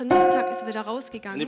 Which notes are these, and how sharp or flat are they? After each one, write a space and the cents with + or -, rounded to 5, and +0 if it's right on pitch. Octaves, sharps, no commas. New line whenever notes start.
F4 +45 C5 +35 F#5 -5